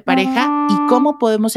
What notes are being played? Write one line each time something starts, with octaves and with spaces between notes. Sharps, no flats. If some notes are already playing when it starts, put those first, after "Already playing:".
C4
C4
D4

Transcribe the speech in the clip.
pareja y cómo podemos